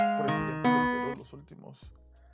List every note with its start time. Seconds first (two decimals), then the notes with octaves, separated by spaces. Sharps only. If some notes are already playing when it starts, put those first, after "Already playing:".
Already playing: G#3 F5
0.28 D#3
0.64 B3